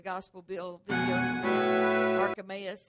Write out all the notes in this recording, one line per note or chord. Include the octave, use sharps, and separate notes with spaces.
F2 B2 F#5 G#5
A2 F#4 B4 C#5 E5